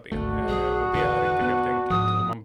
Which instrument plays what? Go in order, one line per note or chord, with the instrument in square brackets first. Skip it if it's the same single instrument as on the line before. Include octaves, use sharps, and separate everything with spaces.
[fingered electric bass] G#1 D2 A3 [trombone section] D4 F#4
[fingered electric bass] B1 [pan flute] G#4
[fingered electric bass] E2 D3 [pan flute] B4
[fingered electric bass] B3
[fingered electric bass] G#2 F3 [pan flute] D#6